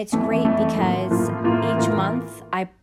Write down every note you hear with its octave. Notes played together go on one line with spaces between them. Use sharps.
F2 E3 A3
F2 E3 A3
A2 F3 A#3 F4
A2 F3 A#3 F4
A2 E3 A#3 F4 A#4
A2 E3 A#3 F4 A#4